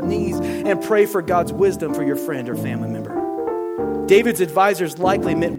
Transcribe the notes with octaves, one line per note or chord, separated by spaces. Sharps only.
F1 F2 E3 D4 F4
D4 F4
E4 G4
E1 D2 D3
D4 F4
A1 A2 E3
F4
E4 G4
A#4
F4 A4
D2 D3 G4 A#4
E1 D2 C3 E3 F4 A4
E4 G4